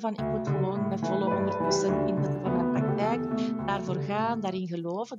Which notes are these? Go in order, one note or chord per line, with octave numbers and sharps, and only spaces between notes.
D2
D3 G3
A2
E3 A3
B4
G2 D5
B4
E3 G3
G4
D2 D4
D3 G3
D2 B3
B3
D3 A3
A4
G4
E2 A4
B2 A3
D2
D3 G3
A2